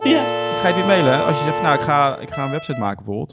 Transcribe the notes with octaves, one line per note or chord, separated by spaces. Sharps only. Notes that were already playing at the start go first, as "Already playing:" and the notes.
A#2 A4
E5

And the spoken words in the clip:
Ja. ik ga je dit mailen. hè. Als je zegt van, nou, ik ga, ik ga een website maken bijvoorbeeld.